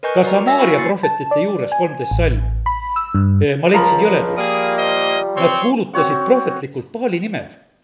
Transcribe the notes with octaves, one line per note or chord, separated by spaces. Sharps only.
A#4 B4 D#5 G#5 C#6 G6
F#4 A#4 D5 A#5
C#5 E5 E6 A#6
E4 F#4 F5 G#5 B5 C#6
A#3 A6 C7 C#7
A5
D5
G#5
A1
B5
E6
G2
C#2 F3 A#4 B5
G3 A#3 G#4 D#6
C5 D#5
C4 C#5 C6
C4 F#4 C#5 F#5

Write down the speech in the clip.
ka Samaaria prohvetite juures, kolmteist salm, ma leidsin jõledust. Nad kuulutasid prohvetlikult Paali nimel